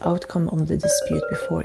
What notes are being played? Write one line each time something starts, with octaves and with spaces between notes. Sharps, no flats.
C5
D5
C#5
C5
A#4
B4
B4
C5